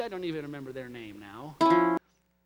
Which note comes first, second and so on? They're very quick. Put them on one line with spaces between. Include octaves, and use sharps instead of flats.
E4 C#4 F3